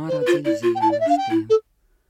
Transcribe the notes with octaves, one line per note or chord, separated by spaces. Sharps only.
C5
B4
F4
C5
E4 D5
F4
G5
E4 A5
D5
E5
D4
F5
G5
E4
A4